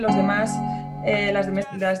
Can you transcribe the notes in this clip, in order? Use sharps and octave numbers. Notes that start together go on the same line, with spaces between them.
D3 G3 A#3 C#4 F#5 G#5